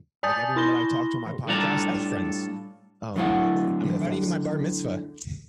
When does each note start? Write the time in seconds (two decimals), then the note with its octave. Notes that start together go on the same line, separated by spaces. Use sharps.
0.23 D5 G#5 A5 D#6 G6 A6
0.56 E4 B5 C6 A#6 G7
1.48 A2 G3 D4 F4 A4 A#5
3.16 D3 F#3 A3 E4 F5 F#5